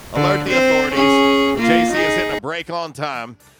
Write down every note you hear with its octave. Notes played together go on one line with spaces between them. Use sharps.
D3
C4 C5
C#4 G#4
A#3 F4
D#4 G#4